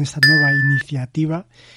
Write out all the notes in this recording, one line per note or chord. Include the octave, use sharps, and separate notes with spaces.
A6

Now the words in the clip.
esta nueva iniciativa